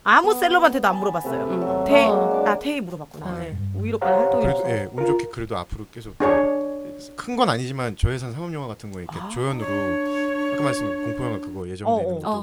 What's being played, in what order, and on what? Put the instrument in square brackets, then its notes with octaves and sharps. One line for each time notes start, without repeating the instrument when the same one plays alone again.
[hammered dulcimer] B3
G#5 A5 B5
C3 A3 B4
F#3
F#3 G#3 A#3
D4 D6
[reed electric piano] G2
G4 C5 C#5 F5 F#5 A#5
F4 A#4
[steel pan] D4 G#4 C#5
[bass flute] D4 [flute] C#5